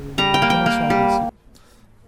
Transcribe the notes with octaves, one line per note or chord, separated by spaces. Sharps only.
G3 A#5
G5
A#3
G5
A#3
G3